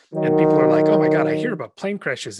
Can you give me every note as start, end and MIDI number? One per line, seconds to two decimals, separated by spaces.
0.14 1.57 51
0.14 1.57 54